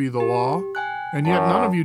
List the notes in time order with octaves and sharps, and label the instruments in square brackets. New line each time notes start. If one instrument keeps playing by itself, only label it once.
[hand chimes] G4
G5 G#5 F#6
[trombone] F#2 [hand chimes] A5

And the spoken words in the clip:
you the law? And yet none of you